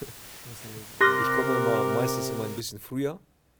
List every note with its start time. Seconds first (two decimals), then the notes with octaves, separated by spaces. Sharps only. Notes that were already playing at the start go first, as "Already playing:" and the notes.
1.01 C3 G4 A#4 C6 D6 F6 F#6 A#6